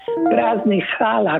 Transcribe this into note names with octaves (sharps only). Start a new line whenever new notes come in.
A#4
E4
F5
D5